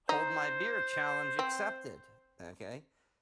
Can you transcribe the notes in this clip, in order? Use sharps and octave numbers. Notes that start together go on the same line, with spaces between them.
D#4 C5
C4